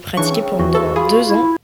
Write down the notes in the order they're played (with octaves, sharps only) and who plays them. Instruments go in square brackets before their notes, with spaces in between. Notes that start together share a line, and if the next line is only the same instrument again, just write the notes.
[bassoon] C#3 [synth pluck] E3 C#6 [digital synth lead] D4
[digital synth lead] C4
[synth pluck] E2 [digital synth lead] F#4
[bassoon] G#2 [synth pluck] A4
[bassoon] F4 [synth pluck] G#4 [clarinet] B5
[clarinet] E4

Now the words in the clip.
pratiqué pendant deux ans